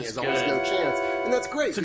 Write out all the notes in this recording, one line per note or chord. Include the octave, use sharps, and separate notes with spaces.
E4 F4 G4 B4 C#5 F#5